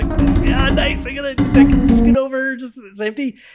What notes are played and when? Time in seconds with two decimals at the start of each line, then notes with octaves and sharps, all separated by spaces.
0.02 E4
0.10 D#4
0.18 D4
0.27 D#4
0.35 E4
0.47 D#4
0.59 E4
0.70 D#4
1.38 D4
1.54 C#4
1.72 B3
1.88 A#3